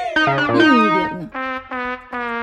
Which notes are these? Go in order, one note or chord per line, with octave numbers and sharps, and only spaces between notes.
D#4
C#3
D4
A#2
D#4